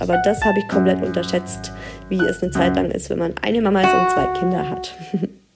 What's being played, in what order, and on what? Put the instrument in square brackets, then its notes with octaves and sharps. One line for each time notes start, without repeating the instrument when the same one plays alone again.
[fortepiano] F#5
A5
F#2
F#6
F#2
[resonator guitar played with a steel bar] F#4